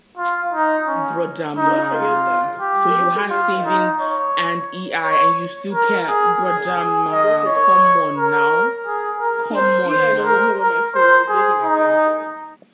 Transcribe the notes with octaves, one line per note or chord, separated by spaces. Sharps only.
F4
D#4
C#4
D#4
F4
G4
F4
D#4
C#5
C#5
A#4
G#4
G#4
G#4
D#5
C#5
A#4
G#4
A#4
C5
C5
A#4
A#4
C5
G#4
D#4